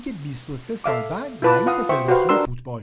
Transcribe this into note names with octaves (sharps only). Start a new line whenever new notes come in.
A4 E5 F5 D6
E4 F4 B4 A5 D6
F4 F5 F#5 D#6
C5 E5 G5 C#6
F#4 G4 B4 C5 F5
D4 A#4 A#5 C6 E6